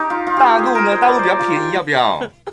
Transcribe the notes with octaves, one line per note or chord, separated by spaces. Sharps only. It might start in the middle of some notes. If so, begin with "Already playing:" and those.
Already playing: D#4 G4
F4
F4
G4
G#4
A#4
C5
D5
C5 D5
F4
G4